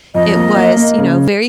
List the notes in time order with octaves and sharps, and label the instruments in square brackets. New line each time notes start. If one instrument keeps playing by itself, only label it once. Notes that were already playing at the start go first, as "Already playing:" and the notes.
[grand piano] F2 [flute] D#5
[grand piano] A#3
A#3
A#3
C#3